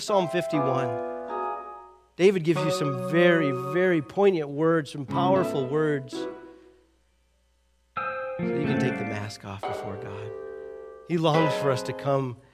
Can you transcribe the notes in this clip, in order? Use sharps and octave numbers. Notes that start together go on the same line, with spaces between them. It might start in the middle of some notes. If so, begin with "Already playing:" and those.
E5 G5 C6
B3 F4 D5 G#5
F#4 G#4 A#5
F#3 C#5 D#6
G#2 C#3 F3 B5
B3 A4 E5
E4 F#4 B4
C5 G5 G#5 D#6 E6
F3 A#3
C#3 A3 C4 F#4 A5
G3 D5 F5
D2 G3 G#3 G4 F#5
F#3 C4 G#4 B4 D#5 A5